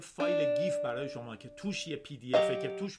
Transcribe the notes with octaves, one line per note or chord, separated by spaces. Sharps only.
D4
F#3 G4 D#5 F5